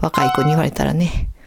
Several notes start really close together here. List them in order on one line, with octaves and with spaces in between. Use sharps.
C6 E6 F#5